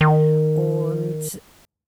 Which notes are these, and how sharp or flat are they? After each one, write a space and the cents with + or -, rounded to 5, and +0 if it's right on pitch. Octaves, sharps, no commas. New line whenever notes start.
D#3 -10